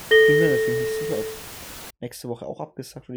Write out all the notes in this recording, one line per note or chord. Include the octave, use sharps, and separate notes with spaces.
A4 A#6 G7